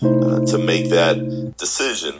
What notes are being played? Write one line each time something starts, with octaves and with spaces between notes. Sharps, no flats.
C3 A3 D#4 E4 C5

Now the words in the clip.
uh, to make that decision.